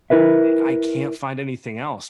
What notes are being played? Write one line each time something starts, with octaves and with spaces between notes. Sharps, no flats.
E4 A#4 B4 E5